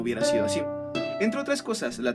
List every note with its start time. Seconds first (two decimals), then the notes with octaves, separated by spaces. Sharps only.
0.21 D4
0.95 E5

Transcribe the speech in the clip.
hubiera sido así. Entre otras cosas, la